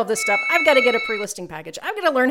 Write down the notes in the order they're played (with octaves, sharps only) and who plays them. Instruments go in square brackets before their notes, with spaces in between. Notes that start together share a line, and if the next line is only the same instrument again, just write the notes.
[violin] E6 C#7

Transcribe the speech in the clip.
of this stuff, I've got to get a pre listing package, I've got to learn